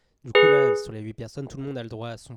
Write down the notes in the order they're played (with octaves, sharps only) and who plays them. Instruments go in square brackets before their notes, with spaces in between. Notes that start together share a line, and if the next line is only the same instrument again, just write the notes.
[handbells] G#4 B4